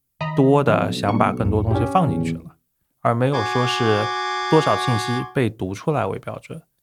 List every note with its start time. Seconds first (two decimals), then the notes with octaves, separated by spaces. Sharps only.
0.21 D#3 D#5 A#5 B5
0.67 B1 D3 F3 C4
1.08 D3 G3 A#3 C#6
1.41 C#2 F#2 A3
1.71 C#4 G4
2.05 A1 E2 D#3
3.33 F#4 G#5 C6 D6